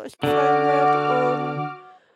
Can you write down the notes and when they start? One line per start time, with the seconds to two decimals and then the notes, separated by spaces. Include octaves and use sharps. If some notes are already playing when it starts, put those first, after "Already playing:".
0.23 D3 F#4 D6 F6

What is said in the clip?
euch gefallen hat. Und